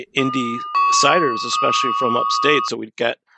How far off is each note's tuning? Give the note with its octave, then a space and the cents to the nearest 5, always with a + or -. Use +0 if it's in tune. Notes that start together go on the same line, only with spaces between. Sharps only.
D#6 -45
C#6 +20
D#6 -10